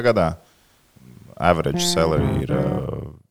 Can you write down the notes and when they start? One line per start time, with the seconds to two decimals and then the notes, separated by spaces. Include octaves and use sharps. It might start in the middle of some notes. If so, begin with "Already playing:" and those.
1.74 F3
2.16 D#2 G#2 C3
2.49 D3 F#3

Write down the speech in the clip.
gadā. Average salary ir uh,